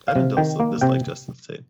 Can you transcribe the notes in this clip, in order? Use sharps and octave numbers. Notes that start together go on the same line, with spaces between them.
F5
C3
D#3 G5
A#3
C3 G5